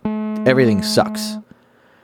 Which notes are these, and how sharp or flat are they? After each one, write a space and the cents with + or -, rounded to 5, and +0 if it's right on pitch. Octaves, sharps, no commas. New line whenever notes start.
A3 -45